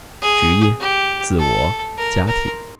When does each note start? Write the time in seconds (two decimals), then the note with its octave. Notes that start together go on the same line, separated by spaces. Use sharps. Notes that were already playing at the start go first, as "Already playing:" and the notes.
0.22 G#4
0.80 G4
1.39 A4
1.98 A#4
2.27 A#4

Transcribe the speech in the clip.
职业、自我、家庭，